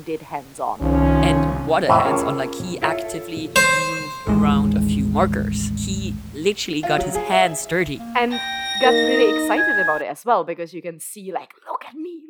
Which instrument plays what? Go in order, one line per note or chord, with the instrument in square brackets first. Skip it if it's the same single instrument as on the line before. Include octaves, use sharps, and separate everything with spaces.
[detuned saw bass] C2 [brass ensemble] D#3 F3 C#4
[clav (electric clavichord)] F2 A2 E3
C#4 F4 G#4 A#4 C#5 A5
E4 F4 A4 C#5
[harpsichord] C5
[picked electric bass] A1 D#2 A2 G#3
[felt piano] F4
F#3
G#4
E5
[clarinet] A#3
[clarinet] G5 [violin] A#6
[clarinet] A#3 [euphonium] D#4 [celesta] A#4
[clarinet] D#5
[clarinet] G#5 [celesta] G#6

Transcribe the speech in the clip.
did hands on. And what a hands on. Like, he actively moved around a few markers. He literally got his hands dirty. And got really excited about it as well because you can see, like, look at me,